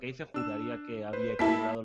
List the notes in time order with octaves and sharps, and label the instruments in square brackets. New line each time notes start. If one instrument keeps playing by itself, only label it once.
[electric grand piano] D4 E6 E7
B4 C5
[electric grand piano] A#3 [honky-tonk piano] E4 A5 B6